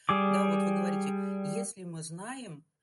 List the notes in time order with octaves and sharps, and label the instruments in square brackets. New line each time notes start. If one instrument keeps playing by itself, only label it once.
[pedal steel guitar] G3 G#4 D6